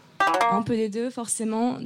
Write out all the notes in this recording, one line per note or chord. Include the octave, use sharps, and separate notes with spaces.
G4
E3
F#3
A#3